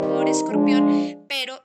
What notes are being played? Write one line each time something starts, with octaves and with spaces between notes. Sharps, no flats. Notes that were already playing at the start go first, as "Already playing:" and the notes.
Already playing: D#3 G3 C4
D#4
F3 G#3 D4